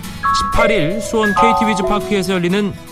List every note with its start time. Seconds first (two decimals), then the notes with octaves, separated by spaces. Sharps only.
0.23 C#6 E6 G#6
0.58 C5 D5 D#5 C7
1.23 G#6
1.36 C#5 F#5 G5 A5 C6 D#6
1.82 F#4 E5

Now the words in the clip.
18일 수원 KT 위즈 파크에서 열리는